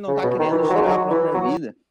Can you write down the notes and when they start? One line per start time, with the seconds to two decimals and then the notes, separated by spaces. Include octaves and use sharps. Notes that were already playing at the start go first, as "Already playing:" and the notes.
0.08 C#3
0.23 B2
0.40 D#3
0.51 E3
0.63 D#3
0.70 F#3
0.75 G#3
0.87 F#3
1.11 E3
1.34 F#3